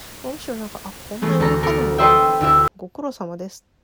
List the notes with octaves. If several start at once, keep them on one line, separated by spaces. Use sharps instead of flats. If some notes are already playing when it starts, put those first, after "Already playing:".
E3 G#3 A3 B3
D2 A4 A#5
B3 A4 A#4
A4 B4 C5 D#5 E5 G5
D2 E4 E5